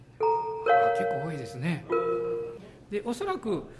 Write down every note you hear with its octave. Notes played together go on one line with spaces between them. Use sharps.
A4 A#5
A#4 C#5 F5
F4 A#4